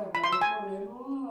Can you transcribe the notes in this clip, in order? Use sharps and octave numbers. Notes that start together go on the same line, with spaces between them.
B5
C6
E6
G#5